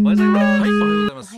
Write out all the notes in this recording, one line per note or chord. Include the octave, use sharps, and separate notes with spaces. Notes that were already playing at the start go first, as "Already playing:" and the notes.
Already playing: G#3
F#4
D#5
C#5
G#4